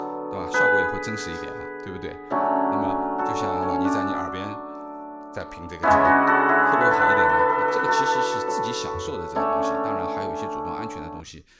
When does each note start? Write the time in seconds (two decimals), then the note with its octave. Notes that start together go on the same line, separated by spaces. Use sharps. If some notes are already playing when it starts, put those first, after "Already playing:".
Already playing: D3 F#3 B3 A4
0.54 G#4 B4
2.30 D3 F#3 A3 C#4
3.18 F#4 A4
3.41 C#4
3.63 C#4
3.85 D4
5.83 C#3 G#3 B3 C#4 E4
6.05 D4 F#4
6.27 F#4 A4
6.49 E4 G#4
6.72 A4
6.81 B4
6.91 A4
7.00 B4
7.11 A4
7.20 B4
7.29 A4
7.39 B4
7.49 A4
7.59 B4
7.68 A4
7.78 B4
7.88 F#4 A4
8.48 A4 C#5
9.35 D3 A3 C#4 A4 C#5